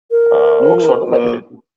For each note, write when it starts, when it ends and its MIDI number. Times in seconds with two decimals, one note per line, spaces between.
0.11 1.00 70